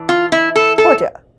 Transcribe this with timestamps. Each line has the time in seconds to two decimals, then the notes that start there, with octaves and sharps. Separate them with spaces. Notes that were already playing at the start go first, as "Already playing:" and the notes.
Already playing: E3 D4
0.09 F4
0.32 E4
0.56 A4
0.78 A4